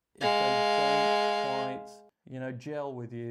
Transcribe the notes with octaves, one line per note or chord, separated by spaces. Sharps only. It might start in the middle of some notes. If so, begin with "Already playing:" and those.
G#3 F5